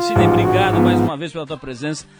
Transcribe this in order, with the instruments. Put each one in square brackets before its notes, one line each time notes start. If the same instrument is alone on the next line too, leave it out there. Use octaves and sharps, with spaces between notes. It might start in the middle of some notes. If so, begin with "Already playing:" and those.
Already playing: [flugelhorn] F4
[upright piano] A1 G#2 F3 G#3
[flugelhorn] F#4
[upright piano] G#2 F3 B3 [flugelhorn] F4